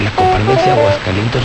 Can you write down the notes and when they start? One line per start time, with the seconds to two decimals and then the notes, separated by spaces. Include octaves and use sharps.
0.18 F#4
0.47 G4
0.56 E4
0.62 F#4
0.77 D4